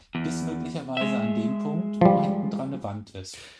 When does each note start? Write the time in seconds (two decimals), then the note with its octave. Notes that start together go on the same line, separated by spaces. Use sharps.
0.15 E2
0.97 G#3 E5
2.01 F3 G3